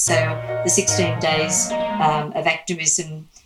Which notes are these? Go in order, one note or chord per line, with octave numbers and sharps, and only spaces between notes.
A#2 F#4 A#4 D#5 F#5
F#4 A#4 D#5 F#5
G#2 A#4 D#5 F#5
A#2
F3
F3 A#4 D#5 F#5
F#3
A#3
A#3 G#4 D#5 A#5
A#3
G#3
F3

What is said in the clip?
So the 16 days um, of activism